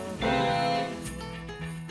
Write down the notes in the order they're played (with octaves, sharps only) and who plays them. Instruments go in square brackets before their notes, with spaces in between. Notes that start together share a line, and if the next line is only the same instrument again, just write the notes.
[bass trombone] C3 [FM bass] A3 [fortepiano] C4 B4 [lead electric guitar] G#4 F5